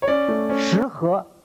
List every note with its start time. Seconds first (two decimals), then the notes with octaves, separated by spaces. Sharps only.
0.02 C#5
0.08 C#4 D5
0.28 A3
0.49 C#4